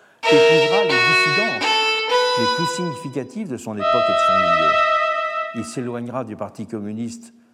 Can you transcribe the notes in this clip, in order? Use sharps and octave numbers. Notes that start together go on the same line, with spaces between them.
A#4 E5
F#4
A4
B4 B5
D#5 E5